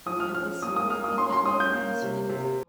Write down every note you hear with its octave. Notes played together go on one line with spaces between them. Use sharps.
F3 D#6
F6
C#4 F6
A#3 D#6
D#6
A#3 F6
D#6
C#4 C6
C6
C#4 D#6
G6
A#3
C3
C3